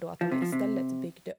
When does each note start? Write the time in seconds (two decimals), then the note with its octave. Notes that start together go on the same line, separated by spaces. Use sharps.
0.21 F3
0.31 C3
0.42 F3
0.52 C3